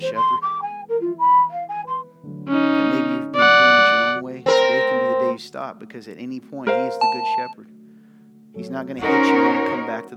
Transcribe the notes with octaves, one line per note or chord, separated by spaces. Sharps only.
C5
C6
D6
G#5
A#4
F4
B5
F5
G#5
C6
C#4 D#4
D5 F#5
C4 A#4
A#4 C5 F5
A5
C#4 D#4 F#4 A#4 C5 C#5